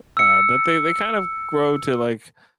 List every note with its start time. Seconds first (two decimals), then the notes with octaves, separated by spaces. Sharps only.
0.17 E6 C#7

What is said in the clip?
Uh, that they they kind of grow to like